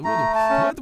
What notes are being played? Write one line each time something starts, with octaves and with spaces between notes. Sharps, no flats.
A3 A#5
A5
C#4